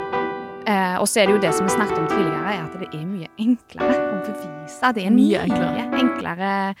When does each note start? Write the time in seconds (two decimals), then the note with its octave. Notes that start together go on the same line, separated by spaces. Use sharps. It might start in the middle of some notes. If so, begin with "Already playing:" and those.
Already playing: G4 B4
0.13 G4 B4
1.26 G4 B4
1.46 F#4 A4
1.68 G4 B4
1.89 F#4 A4
2.10 E4 G4
3.80 D4 F#4
5.50 B3 D4
5.92 C#4 E4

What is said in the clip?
Eh, og så er det jo det som vi snakket om tidligere, er at det er mye enklere å bevise. Det er en Mye mye enklere. enklere,